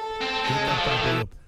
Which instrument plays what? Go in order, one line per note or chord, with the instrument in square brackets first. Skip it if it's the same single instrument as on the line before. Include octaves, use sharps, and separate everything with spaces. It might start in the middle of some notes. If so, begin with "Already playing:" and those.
Already playing: [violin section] A4
[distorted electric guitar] C4
G#3
F#3
F3
D#3
E3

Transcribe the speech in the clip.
Heat Yeah. that bad boy up.